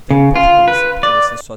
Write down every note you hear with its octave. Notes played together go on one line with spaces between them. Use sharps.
C#3
F4
B4
D5